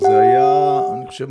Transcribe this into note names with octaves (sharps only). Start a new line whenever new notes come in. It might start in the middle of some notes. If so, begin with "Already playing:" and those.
G4 F#5